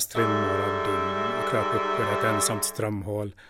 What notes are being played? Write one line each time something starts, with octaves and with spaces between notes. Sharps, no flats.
G#2 G3 A4 E5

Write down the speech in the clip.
strimmor av dimma kröp upp ur ett ensamt strömhål